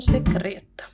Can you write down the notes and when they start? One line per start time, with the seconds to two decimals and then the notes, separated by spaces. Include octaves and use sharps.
0.08 D3
0.26 F3